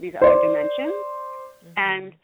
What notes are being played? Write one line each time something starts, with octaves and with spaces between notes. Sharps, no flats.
C5 D5